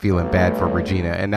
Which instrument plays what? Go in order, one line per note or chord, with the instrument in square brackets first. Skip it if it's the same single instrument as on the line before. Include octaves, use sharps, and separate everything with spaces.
[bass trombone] B1 [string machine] G3 A3